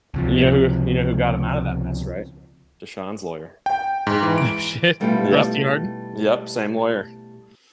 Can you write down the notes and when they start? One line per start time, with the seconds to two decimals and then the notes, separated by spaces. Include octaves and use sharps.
0.14 C#2 C3 F3
3.66 G5
4.07 G#2
4.23 E3
4.38 D7
5.00 B2 G3 A3 E4 F4 G4